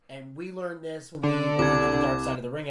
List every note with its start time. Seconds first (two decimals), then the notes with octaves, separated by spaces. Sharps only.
1.23 D3 D5
1.59 C2 D6 G#6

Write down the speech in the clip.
And we learned this when we when we did the Dark Side of the Ring